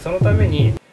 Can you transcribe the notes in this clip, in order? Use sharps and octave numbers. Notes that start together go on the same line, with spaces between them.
A2
F2
E2
A2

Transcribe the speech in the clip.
そのために、